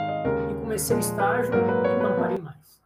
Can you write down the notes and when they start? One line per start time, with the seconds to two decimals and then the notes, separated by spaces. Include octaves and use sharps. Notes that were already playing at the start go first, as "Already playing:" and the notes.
Already playing: G#2 D#3 G#3 F5
0.09 D#5
0.25 D#2 C#3 G#3 A#4
0.88 A#2 F3 G#3
1.20 B4
1.52 G#2 F#3 A#3 A#4
1.69 B4
1.84 C#5
2.01 B4
2.17 F3 A#3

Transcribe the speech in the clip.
e comecei o estágio e não parei mais.